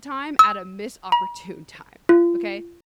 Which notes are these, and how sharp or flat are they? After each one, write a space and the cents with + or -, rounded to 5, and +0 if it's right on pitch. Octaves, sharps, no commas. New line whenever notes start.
E6 -40
A#5 +45
F4 -30